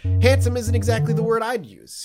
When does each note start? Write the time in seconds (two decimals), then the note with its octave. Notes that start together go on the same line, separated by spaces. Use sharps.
0.04 F#2
0.67 F#2
0.76 G2
0.87 G#2
0.98 D3
1.09 D#3
1.18 E3